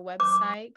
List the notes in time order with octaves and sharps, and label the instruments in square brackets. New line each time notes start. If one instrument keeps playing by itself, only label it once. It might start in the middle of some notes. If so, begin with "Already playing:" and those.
[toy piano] D6